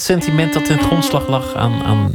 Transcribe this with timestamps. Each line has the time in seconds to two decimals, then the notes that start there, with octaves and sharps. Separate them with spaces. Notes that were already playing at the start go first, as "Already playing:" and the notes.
0.19 D4
0.77 C#4
1.07 C4
1.66 C#4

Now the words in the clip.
sentiment dat ten grondslag lag aan, aan